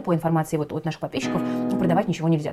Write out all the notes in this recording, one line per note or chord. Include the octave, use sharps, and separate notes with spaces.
B2 E3 D#4 G#4